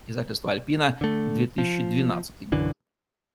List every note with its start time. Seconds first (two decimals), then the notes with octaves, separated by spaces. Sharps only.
1.01 D3 A3
1.58 F3
2.52 B1 F#2 D3 E3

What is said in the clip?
Издательство «Альпина», 2012 год.